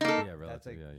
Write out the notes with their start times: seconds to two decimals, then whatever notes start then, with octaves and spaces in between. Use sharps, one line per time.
0.01 D#4
0.05 A#3
0.08 A4